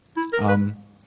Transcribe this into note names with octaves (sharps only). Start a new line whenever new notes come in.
E4
A#4
B4